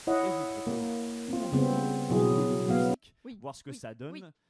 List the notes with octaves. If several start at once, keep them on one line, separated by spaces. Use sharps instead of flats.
E4 C#5 D#5 F#5
A#3
C4 F4
C#3 G3 B3 C4
B2 F#3 E4 G#4
F#3 B3 F5